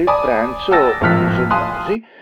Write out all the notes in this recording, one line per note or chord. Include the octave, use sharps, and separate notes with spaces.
D5 G#5 A5 B5 D6 D#6
F#5 G5 A5 E6 A6 A#6
G#1 A2 F3 F6 F#6 B6
F5 G#5 A5 C6 D#6 F#6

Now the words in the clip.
il pranzo bisognosi,